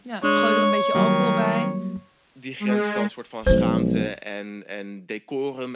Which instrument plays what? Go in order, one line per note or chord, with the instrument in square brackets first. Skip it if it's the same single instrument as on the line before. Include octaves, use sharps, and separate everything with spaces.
[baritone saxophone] G#3 [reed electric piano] D4 [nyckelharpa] C#5
[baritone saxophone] D#3 [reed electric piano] F#3 G3 A#3
[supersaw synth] G#3
[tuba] B1 [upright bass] F3 G#3 [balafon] C5